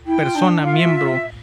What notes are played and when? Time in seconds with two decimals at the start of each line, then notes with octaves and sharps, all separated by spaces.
0.06 E4 G5
0.20 F4
0.34 D4
0.62 F4 F5
0.76 E5